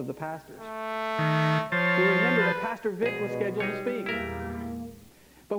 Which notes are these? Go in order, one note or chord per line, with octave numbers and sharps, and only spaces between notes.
A3
D#3
F3 C5 C#5 A5
B4
A#1 B2 G#3 G#4
G3 D#4 G#4 C#5
E2 A#2 G#3 A#3 E4 A#4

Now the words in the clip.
of the pastors, will remember that Pastor Vic was scheduled to speak. But